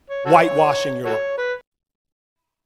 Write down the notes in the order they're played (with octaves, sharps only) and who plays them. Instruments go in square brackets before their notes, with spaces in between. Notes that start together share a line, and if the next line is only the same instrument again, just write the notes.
[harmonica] C#5
F#4 A4 C#5
F#4 A4 C#5
B4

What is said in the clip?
whitewashing your life.